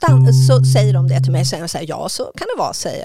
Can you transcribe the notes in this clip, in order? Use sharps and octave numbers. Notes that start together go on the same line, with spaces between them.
C3